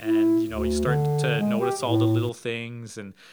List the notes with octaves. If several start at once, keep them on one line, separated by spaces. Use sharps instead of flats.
E4
D2
D3
G#3
G4
A2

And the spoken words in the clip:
And, you know, you start to notice all the little things and